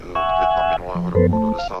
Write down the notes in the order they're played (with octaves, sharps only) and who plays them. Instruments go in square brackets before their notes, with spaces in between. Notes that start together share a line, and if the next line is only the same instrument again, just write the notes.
[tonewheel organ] E5 F#5 G#5 [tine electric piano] C#6
[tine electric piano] F3
[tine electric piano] F#2 F3 B3 [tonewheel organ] A4 B4 C5
[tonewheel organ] A3 [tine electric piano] C5 A5
[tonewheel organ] F5